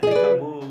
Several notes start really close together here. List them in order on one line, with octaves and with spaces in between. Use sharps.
G#4 D#5 D5 B4